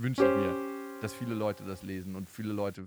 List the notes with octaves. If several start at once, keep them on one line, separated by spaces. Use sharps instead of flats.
C#4 G4 C5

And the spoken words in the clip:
wünsche ich mir, dass viele Leute das lesen und viele Leute